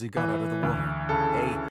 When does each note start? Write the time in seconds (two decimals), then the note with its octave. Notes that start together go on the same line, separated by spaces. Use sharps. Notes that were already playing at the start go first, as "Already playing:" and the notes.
0.17 E3
0.63 D2
1.09 C#3 A4